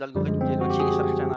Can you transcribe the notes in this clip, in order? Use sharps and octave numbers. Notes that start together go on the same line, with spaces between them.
F#2 D3 F3 G3
G#3
C4
F#4
G4
G#4